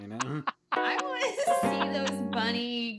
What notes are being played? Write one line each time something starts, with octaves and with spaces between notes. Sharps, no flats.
D#4 F#4 B4
C5 C#5 F5
G2 A#3 C#4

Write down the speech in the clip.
You know. I want to see those bunny